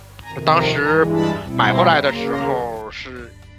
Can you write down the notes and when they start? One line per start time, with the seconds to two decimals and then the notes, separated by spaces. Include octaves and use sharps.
0.22 F2 C3 D#3 G#5 A#5
0.52 G#5 A#5
0.81 G2 E3 G#3 G#5 A#5
1.12 A5 B5
1.41 B2 G3 C4 E4
1.70 A#5 C6
2.00 C#3 F#3 A#3 A#5 C6
2.30 A#5 C6